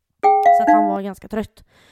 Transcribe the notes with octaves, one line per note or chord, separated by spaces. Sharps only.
G#4 G5
F5
D#4 F5